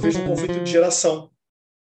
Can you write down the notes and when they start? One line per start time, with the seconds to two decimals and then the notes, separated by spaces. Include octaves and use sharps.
0.03 G#3
0.15 F#3
0.26 D3
0.37 E3
0.49 F3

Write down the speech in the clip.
vejo o conflito de geração.